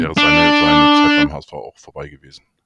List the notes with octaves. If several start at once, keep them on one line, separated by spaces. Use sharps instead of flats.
D4